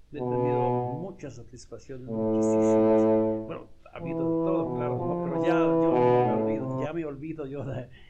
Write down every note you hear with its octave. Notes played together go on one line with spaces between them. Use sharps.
B2
A2
E3
B2
F3
E3
B2
A2
C3